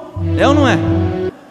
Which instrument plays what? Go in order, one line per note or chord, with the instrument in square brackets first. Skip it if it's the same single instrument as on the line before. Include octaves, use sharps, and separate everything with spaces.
[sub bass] F#2 [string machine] E3 E4
[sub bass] F#2
G#2
[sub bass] F#2 [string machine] F#3 F#4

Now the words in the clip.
é ou não é?